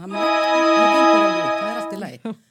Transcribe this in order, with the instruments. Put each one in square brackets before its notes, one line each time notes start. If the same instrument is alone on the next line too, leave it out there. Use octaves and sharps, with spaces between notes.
[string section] E4 D#5 G#5 D#6